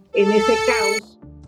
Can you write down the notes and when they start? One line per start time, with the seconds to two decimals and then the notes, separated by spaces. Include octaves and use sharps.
0.13 A4
0.50 C#7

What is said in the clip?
en ese caos,